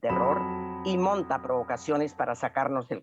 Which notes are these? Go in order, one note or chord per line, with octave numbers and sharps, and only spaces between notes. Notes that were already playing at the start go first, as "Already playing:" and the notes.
F2 F#3 B5 E7